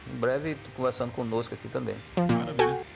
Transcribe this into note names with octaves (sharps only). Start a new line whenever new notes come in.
F3
A#2
F#4 A4 G5 G#5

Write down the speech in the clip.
Em breve conversando conosco aqui também. Maravilha.